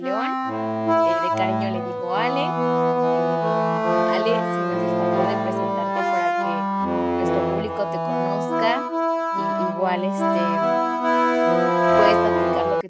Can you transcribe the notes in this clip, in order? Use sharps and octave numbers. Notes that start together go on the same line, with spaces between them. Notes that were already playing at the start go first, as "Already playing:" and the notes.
C4
A2
E4
A2
B3
E3
B3
E3
A3
F3
F3
A2
G3
G3
F4
G3
F2
E3
E3
B3
E4
E4
G3
G3
E4
B3
E4
F3
F2
E3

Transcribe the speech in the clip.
León. de cariño le digo Ale. Eh, Ale, si me haces favor de presentarte para que nuestro público te conozca, y igual este puedes platicar lo que